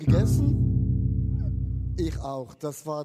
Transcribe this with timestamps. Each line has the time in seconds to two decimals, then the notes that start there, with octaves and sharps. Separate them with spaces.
0.07 B1 F#2 A2 C3